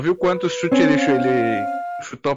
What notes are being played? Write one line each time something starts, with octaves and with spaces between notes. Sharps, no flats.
B4
C4 C#4
F5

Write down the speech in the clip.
viu quantos chutes ele, ele chutou